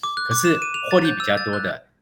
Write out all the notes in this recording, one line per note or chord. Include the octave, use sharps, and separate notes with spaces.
D6
F#6
D6
E7
D#7
F7
A6
G6
E6
A6
F#6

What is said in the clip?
可是获利比较多的